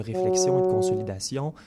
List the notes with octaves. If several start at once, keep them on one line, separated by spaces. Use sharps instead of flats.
F#3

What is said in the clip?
réflexion et de consolidation.